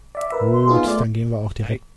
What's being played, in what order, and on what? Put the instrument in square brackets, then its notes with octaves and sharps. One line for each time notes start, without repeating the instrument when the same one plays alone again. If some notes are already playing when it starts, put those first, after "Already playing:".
[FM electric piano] D5 E5
A#4 B4 E5
[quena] C6
[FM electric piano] B3 D#4 G#4 [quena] F4
[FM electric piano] A3 D5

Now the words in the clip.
Gut, dann gehen wir auch direkt.